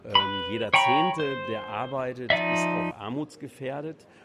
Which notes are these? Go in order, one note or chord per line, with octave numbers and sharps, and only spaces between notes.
B4 B5
C#5 G5 A#5 B5 C#6
C5
F3 D#4 D5 E5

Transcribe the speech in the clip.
Ähm, jeder Zehnte, der arbeitet, ist auch armutsgefährdet.